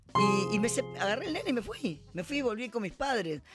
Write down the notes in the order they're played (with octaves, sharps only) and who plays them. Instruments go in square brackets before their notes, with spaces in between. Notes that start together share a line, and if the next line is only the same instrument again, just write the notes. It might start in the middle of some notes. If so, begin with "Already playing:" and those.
[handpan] C3 F3 G#4 [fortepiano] C6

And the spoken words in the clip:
Y, y me agarré el nene y me fui. Me fui y volví con mis padres.